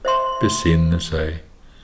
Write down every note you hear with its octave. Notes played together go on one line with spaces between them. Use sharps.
C5 E5 C6